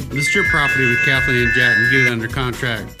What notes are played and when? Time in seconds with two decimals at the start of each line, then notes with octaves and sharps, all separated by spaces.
0.16 C7
0.27 A6
0.38 G#6
0.50 F#6
0.65 E7
0.83 E7
0.98 E7
1.46 A6
1.56 G#6
1.66 A6
1.94 C7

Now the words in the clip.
List your property with Kathleen and Jack and get it under contract.